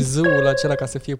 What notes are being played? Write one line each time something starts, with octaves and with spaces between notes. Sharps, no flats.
C5 C#5 G#6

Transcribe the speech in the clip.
zâul acela ca să fie